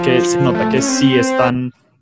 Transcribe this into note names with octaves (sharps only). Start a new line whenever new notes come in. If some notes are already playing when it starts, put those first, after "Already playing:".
Already playing: F3
A3
C#4
C4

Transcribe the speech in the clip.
que se nota que sí están